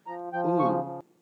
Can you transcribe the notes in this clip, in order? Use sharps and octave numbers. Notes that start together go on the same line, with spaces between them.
F3 A#5
F3 G5
C#3 C#6
F3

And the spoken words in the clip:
Ooh,